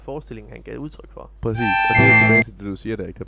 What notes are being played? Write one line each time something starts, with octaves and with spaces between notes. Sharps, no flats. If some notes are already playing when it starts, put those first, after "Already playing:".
G5 A5
A2 E3 A3 C7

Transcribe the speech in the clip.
forestilling, han gav udtryk for. Præcis, og det er jo tilbage til det, du siger der, ikke?